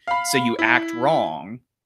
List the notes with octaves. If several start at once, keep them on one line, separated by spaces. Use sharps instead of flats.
F5 B5
E4